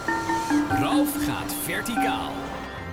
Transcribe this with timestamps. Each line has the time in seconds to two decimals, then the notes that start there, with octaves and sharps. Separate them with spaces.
0.08 E4
0.29 E4
0.50 D4
0.70 C#4
0.92 D4
1.97 C#4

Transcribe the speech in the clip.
Ralf gaat verticaal.